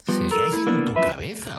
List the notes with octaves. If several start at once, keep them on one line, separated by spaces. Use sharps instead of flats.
F3 G3 B3
A4 A#4
E4
A#3 B3 D4
F#2 F3 B4 E5